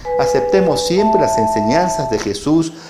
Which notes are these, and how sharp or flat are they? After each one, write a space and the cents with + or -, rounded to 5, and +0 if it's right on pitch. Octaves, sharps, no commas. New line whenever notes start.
B4 +0 G#5 +0
E5 +0 A5 +0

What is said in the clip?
Aceptemos siempre las enseñanzas de Jesús